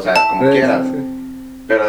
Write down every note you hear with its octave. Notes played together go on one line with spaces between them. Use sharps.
E5 A5
C4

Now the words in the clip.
sea, como Sí, quieras. sí. Pero